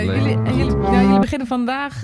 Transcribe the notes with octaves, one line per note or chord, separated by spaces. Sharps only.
A2
C#2
G3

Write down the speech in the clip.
Jullie, en jullie, ja, jullie beginnen vandaag.